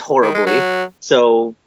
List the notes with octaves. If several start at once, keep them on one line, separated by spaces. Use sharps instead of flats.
D#3
G#3
F#3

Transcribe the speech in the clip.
horribly. So